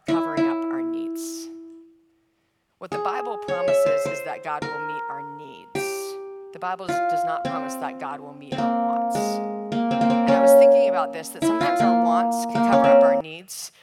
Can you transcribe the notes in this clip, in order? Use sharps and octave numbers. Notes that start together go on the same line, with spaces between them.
E4
E4
G#4
C#5
E5
C5
C5
A#4
G4
F4
C4
C4
A#3
G#3
A#3
C4
A#3
C4
C#4
E4
F4
A#3
A#3
C#4
C4